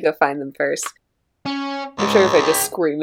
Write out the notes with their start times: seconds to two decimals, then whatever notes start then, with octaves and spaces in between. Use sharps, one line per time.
1.46 C#4
1.99 C#2 G#2
2.39 G#4 G5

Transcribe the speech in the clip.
go find them first. I'm sure if I just scream